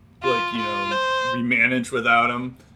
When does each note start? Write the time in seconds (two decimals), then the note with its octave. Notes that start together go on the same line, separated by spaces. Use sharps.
0.23 F4
0.57 F4
0.91 C5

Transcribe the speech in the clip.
like you know we manage without him.